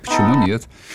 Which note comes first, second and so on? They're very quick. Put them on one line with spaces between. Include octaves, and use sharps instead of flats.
B3 D#4 A4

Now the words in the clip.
Почему нет?